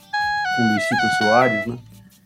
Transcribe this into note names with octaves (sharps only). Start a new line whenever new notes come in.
G#5
F#5
E5
G#5
F#5
F#5
E5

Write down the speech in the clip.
com o Luizito Soares, né?